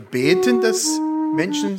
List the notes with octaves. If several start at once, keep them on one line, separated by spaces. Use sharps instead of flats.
F#4
D#4
D4